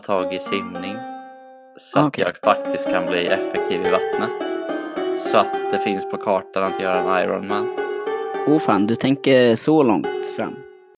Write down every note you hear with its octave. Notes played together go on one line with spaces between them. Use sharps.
C#4
A#3
C4
C#4
C#4
C#4 D#4
D4
E4 F#4
F#4 G#4
G4 A4
F#4 G#4
E4 F#4
D#4 F4
E4 F#4
F4 G4
F4 G4
F4 G4
F#4 G#4
F#4 G#4
F#4 G#4
G4 A4
G4 A4
F#4 G#4